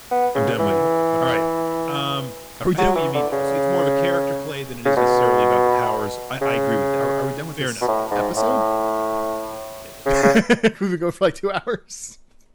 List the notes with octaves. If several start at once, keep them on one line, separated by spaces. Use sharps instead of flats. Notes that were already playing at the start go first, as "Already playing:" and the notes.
B3
C#3
E3
F#3
E3
D3
C#3
C#3
B2
C#3
B2
A2
G#2
A2
C#3
C#3